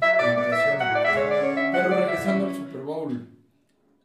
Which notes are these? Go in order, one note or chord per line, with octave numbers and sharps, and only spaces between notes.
F#3 E5
E5
A2 D5
B3 D5
A2 E5
F#3
F#5
A2
D5
G#3 E5
D3 C#5
D5
C#4 C#5
D3 E5
G#3 F#5
D3 D5
E3 E5
C#4 E5